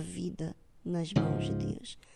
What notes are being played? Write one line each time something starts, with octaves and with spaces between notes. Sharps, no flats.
C#2 G#2 F3